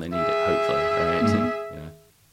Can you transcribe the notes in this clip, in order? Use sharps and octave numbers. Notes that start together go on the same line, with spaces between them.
G#4 E5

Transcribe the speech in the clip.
they need it hopefully right mm-hmm. yeah